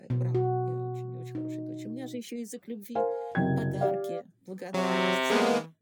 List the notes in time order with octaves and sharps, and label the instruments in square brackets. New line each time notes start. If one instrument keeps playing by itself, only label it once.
[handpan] B2
F#4
D#4
[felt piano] A#4 C5 F5 G#5
F#1 C3 F#3 G5 G#6
G4 D5 F5
[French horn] C3 [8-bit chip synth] F#3
[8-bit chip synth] G#3 A#3 B3